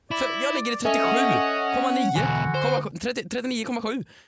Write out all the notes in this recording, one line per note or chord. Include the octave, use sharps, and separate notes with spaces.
E4 D5
C#4 A4 D#5 E5 G#5
F#5
E2 B2 D3 F#4 G#5
C5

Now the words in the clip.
För jag ligger i 37,9. 30 39,7